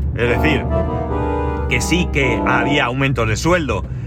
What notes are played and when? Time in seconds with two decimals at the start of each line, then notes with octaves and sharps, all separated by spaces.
0.25 C3 F#3 A#3 B3 C#4 D4
0.70 F#3 A3 A#3 E4 D5 E5
0.86 A#3 B3 D#4 E4
1.09 D4 G4 G#4 A#4 B4
1.68 D#3 G3 G#4
2.21 G2 F3 G#3 D4 E4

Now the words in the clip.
Es decir, que sí que había aumentos de sueldo,